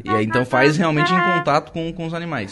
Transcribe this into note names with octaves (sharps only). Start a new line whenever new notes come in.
F#4
E4
D#4
F4
F#4
F4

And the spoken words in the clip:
E aí então faz realmente em contato com, com os animais.